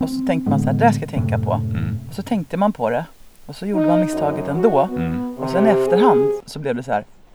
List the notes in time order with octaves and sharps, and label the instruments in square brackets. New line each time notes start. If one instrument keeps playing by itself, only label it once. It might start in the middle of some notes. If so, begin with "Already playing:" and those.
[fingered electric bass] C4
A2 D3 G#3 B3
F#2 A2 C3 A3
[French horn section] D#4
F#2
F#4
B3
C3
G#4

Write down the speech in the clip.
och så tänkte man så här, det där ska jag tänka på. Mm. Och så tänkte man på det Och så gjorde man misstaget ändå. Mm. Och sen i efterhand så blev det så här.